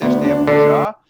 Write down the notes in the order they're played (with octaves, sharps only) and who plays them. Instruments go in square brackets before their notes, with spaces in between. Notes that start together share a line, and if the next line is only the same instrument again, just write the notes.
[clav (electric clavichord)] D2 [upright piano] B3
[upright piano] D4
[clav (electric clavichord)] D3 [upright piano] D4